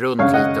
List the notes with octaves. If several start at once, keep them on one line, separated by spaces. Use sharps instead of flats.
F#2 C#3 C#5 F5
D#5 F#5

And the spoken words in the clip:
runt lite